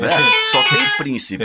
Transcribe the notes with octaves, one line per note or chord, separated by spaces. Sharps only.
B4
A4
G#4
F#4
G#4